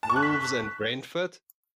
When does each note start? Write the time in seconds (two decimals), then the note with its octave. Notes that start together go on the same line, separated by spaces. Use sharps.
0.03 A5
0.10 C#6
0.16 F#6
0.23 B6